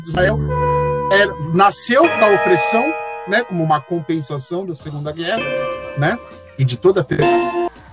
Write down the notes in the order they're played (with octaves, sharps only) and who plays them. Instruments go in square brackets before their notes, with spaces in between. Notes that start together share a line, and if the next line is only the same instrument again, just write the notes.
[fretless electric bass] D2
[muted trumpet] B4
[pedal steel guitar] A#4 D#5 E5 G#5
[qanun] C5 D5
F4 A5 A#5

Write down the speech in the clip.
de Israel é, nasceu da opressão, né, como uma compensação da Segunda Guerra, né, e de toda a